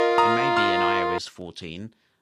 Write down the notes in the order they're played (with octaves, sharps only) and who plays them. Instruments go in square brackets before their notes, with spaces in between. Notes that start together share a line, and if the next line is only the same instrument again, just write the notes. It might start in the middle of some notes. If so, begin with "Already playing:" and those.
Already playing: [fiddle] F4 [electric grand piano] A#4 D#5
[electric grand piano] A#5 D#6
C6 F6